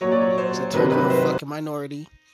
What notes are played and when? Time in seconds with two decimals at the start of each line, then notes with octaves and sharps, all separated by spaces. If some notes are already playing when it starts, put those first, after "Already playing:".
0.01 A#2 F#3 C#5
0.12 D5
0.21 C#5
0.38 C5
0.73 C3 D#3 F#3 B4
0.92 B4
1.10 C5